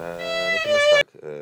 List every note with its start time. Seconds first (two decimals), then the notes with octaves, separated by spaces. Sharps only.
0.22 E5
0.67 D5